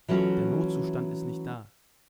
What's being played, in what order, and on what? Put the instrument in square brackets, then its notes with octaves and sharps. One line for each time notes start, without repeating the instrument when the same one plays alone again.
[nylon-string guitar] E3 F#3 A3 C#4 F4 F#4